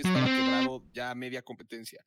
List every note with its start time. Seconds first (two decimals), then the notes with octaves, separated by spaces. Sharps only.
0.05 F#3
0.15 C3
0.26 C4